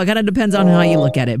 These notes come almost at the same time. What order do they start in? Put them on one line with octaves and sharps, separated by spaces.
G#3 D#3 F3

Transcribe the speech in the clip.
It kind of depends on how you look at it.